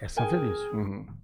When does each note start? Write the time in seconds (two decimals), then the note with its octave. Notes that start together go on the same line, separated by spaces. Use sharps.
0.17 G#4 A#4 G5 G#5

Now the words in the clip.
é... É São Felício. Uhum.